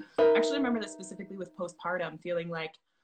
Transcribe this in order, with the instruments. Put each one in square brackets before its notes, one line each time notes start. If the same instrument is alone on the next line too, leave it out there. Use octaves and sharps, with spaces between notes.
[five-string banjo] D#4 A#4 B4 E5